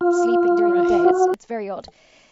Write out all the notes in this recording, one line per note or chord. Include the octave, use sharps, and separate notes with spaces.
F4
F#4